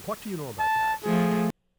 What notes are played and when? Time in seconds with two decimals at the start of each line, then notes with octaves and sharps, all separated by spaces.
0.59 A5
1.04 F3 A3 G#4